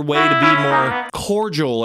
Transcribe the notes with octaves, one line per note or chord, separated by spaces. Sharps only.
E4 F#4
C#4 E4
A#3 D#4
B3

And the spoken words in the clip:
way to be more cordial